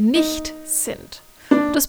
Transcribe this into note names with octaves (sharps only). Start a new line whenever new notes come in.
D#4
D4